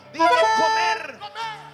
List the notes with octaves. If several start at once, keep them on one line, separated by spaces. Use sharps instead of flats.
E4
F5
B4
E5
A4